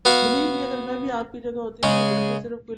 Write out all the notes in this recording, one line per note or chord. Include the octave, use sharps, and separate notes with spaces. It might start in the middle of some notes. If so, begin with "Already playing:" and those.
B3 F#4 F5
C#3 G#3 C#4